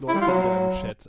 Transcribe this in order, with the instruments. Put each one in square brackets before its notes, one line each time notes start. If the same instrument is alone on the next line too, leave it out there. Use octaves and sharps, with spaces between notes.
[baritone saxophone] E4
G3
F4
F#3